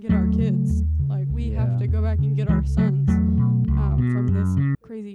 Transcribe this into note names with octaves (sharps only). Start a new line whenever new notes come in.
D#2 F#3 A3
C#3
D#2
C#3
C#2
B2
E2
C#3
C#2 E3 G#3
C#3 F#3 A3
E2 F#3 A3
B2
C#2
B2
F#2
C#3